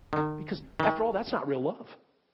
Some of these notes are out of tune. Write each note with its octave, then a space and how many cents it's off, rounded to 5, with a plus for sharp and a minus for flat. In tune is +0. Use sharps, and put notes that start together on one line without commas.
D#3 -35
D#3 +40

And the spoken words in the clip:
Because after all, that's not real love.